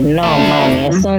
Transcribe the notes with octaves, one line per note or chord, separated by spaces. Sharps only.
A3 D4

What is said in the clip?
No, mami, eso